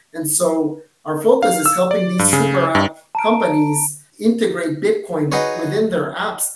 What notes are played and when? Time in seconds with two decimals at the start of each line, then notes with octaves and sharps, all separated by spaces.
1.42 F5
1.66 E6
1.91 D5
2.19 G2
2.33 C#3
2.75 G2
3.15 A5 A#5 D7
5.32 D#4 F#4 G#4 B4 C#5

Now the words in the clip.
And so our focus is helping these super app companies integrate Bitcoin within their apps.